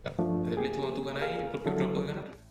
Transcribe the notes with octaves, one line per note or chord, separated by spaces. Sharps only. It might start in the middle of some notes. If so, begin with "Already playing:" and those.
G2 F3 A3 D4
A#3 G4 G#4
G#4 A#4 F5 F6
D3 F#3 E4 A4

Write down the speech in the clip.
Claro. El hecho cuando tú ganas es porque otro puede ganar.